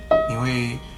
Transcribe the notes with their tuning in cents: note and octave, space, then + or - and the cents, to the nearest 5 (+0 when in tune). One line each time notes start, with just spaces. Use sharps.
D#5 +40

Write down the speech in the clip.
你会，